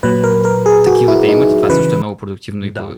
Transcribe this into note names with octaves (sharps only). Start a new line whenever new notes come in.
A#2 F#3 B4
A#4
A#4
G#4
F#4
E4
D#4
C#3 E3 B4